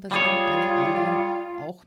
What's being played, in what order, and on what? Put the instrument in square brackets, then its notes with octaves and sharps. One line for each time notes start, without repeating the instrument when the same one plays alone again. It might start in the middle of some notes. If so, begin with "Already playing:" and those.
[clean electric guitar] G3 G#4 C#5 [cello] F4